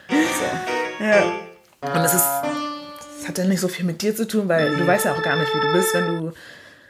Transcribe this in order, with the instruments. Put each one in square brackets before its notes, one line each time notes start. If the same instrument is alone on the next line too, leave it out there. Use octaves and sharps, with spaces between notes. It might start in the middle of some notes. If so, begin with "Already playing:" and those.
[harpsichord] F#3 B3 A#4
C4 D4 D#4 D5
F#4
B3 D#4 F#4 A#4 B4
C#5
F3 G#3 G4 A4 C5 D5
[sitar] C#3
D4
[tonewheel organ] A4 A6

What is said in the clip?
So. Ja. Und es ist, es hat ja nicht so viel mit dir zu tun, weil Nee. du weißt ja auch gar nicht, wie du bist, wenn du,